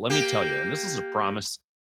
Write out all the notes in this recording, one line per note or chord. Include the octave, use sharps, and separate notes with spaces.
A#3 G4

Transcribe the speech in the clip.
let me tell you, and this is a promise,